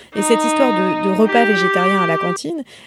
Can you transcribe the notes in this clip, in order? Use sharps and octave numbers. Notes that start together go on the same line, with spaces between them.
D#4
G4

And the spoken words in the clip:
Et cette histoire de, repas végétariens à la cantine,